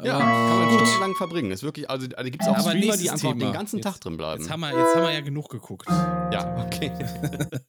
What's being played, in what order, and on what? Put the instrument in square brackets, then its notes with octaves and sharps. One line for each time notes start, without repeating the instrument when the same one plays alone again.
[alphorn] A#2 [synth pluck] A#3 [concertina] E5 B5 [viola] C#6
[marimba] F3 G3 G#3 E5
[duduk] E4 [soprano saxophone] B4
[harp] D#2 F3 F4 D#6 C7